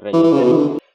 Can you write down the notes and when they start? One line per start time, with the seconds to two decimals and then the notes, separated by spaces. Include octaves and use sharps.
0.13 E3
0.23 E3
0.32 C#3
0.41 B2
0.52 E3
0.56 D3